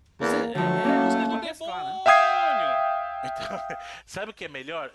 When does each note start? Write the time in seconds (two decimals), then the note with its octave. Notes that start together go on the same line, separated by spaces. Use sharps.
0.21 E2 A#3
0.55 D3 F3 F#3 A3
0.85 A#3 C#4 F5
2.06 E5 F5 G5 D#6 G#6 C7